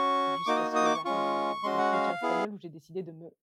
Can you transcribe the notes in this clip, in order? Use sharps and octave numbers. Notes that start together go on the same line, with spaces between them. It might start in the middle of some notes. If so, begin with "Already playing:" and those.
Already playing: C#4 F#4 C#6
A#3 D#4 F#4 D6
D#6
D#6
D6
C#6
G#3 C#4 F4 C#6
G#3 C#4 F#4 C6
F#5
F5
B3 E4 G#4